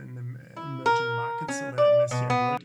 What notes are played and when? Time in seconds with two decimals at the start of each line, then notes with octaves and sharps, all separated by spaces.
0.57 E4
0.86 A#4
1.49 C#4
1.78 D5
2.11 B2
2.30 B3